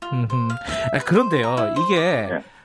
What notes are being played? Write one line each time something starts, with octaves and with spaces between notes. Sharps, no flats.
F4
C5
F5
E5
B4
C5
A#5
E4
C5
G4